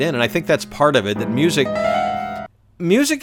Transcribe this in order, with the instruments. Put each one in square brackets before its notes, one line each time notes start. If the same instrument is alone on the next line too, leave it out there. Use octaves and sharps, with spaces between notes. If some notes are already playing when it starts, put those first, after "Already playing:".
Already playing: [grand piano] B2 G#3
G#2 E3 G3
D#5
E5
F5
F#5